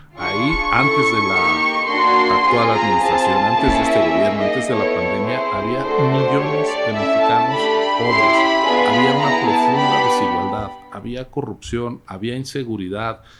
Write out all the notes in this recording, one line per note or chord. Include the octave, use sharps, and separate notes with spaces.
D4 F4 G#4 C#6
C#6
C#4 E4 A4 C#6
A#3 D#4 G4
A#3 D4 F#4 C6
C4 F4 G#4
A#5
C4 F4 G#4 A5
A#3 C#4 E4 G#4
E5
A#3 D#4 G#4
D#5
B3 E4 A4 C#5
C#5
C4 E4 G#4 C5
A3 D4 F#4 A4 C5
C5
A3 D4 G4 C#5
D5
A3 C#4 E4 E5
A5
A3 D4 G4 B5
B5
C#4 E4 G4 C6
B5
B3 D4 F4 G#4
B5
B3 E4 G#4 A#5
A5
B3 D4 G4 B5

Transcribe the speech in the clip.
Ahí, antes de la actual administración, antes de este gobierno, antes de la pandemia, había millones de mexicanos pobres, había una profunda desigualdad, había corrupción, había inseguridad,